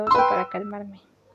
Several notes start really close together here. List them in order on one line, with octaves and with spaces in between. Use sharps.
E6 C6 B4 G5